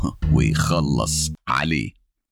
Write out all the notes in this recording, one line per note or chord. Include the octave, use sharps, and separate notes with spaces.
D#2